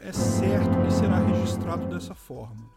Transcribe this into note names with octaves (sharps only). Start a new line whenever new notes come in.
F#1 G#2 F3 A3 B3 C4